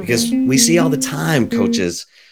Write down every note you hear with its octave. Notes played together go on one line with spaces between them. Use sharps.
A#3
C4
A#3
C4
A#3